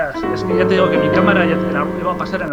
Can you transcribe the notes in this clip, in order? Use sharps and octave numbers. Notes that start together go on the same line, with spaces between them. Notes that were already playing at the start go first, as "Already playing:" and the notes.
E4
G#2 F#4
F#3
A4
A1
D#3 C5
G#2 C5
F#3 E4